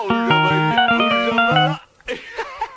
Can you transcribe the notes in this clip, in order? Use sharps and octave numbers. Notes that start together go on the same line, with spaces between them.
A#3
D#3 A#4
D#3
A#3
F#5
A#3 F5
D#5
A#3 D5
A#3
F5
D#3 F#5